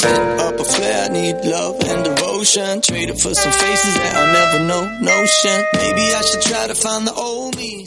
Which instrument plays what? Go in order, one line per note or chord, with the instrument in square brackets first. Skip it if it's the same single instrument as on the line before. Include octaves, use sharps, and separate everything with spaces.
[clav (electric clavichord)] A#2 [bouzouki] A#3 A#4 B4
[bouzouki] C4
A#3 C#4 E4
[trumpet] G4
E5
[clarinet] D#5 [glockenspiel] C7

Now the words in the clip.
Sent up a flare, I need love and devotion. Traded for some faces that I'll never know, notion. Maybe I should try to find the old me.